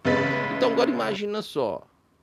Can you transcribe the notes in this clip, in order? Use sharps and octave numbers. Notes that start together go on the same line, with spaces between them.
A1 C#3 G#3 B4 A6 B6